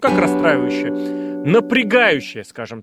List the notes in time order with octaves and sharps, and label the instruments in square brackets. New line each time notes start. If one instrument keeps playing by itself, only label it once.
[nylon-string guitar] F#3 B3 D4 G4 G#5